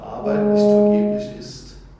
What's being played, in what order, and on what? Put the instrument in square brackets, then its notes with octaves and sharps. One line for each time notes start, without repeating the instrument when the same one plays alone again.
[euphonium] G#3